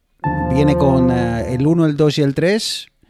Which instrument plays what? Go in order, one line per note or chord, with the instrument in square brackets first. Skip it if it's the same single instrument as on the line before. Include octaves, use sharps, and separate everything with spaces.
[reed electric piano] D#2 D3 A5 [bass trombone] F3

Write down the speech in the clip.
viene con eh, el 1, el 2 y el 3,